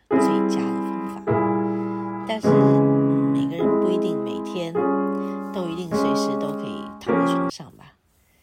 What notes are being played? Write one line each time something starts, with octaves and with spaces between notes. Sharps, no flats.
G3 C4 E4 G#4
A#2 G3 A#3 E4 G#4
C#3 E3 G#3 C4
G#3 C4 E4 G#4
G3 C#4 F4 G#4
G#3 C#4 G4
F3 A#3 C#4 G4